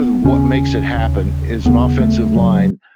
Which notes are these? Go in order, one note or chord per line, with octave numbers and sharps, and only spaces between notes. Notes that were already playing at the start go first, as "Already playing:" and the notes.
Already playing: B3
D#2 C#3 C#4
D#2 C#3
D#2 C#3 B3
A3
F#2 C#3 F#3